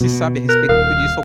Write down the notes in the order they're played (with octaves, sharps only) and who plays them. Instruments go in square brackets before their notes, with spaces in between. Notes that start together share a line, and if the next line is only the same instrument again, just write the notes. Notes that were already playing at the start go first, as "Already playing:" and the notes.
[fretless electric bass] B2
[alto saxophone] A#4 [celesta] F#6
[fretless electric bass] D#1 [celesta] A#4 [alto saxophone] F5